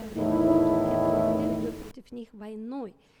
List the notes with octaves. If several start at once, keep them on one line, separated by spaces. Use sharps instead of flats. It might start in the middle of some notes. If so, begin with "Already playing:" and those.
E2 A2 D#3 A3 D#4 E4